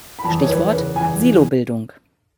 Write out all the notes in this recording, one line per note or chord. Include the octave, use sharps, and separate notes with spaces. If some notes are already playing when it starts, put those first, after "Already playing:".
B5
E2 A5
C#5
E2 B4
C#3 B4
E2 G#5
E3